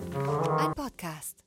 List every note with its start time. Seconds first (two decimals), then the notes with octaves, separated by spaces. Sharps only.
0.11 C#3
0.29 D3
0.40 E3
0.49 D#3